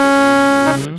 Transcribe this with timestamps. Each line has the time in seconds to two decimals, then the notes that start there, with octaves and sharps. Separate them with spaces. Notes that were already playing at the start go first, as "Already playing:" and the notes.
Already playing: C#4
0.66 D#4